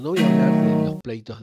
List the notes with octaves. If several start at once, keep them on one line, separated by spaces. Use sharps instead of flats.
D#3 F#3 A3